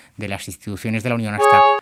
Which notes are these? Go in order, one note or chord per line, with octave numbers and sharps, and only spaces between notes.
G#4 C#5 G#5